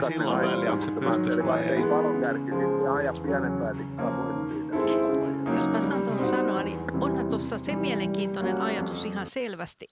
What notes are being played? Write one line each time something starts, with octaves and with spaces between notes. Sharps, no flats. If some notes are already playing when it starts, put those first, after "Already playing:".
Already playing: E3
G3 C4 F4
G#2
D#3 F#3
E3
G#3 B3
C#3
F3 G#3
E2
C#3 F#3
C#3
F3 A#3 C#4
D#3
G#3 C4 E4 A4
C#3
F#3 A#3 D#4
G3
C4 D#4 F#4
E2
C3 E3 G3
C3
E3 G3
G3
A#3 C#4 F#4
F2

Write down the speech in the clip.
ne silloin väliä, onko se ajattelin vai ei. ei palokärki sitten aja pienempää tikkaa pois siitä apajilta. Jos mä saan tuohon mm. sanoa, niin onhan tuossa se mielenkiintoinen ajatus ihan selvästi,